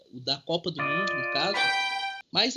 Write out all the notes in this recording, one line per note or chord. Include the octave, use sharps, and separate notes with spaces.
F4 D5 D#5
G5 B5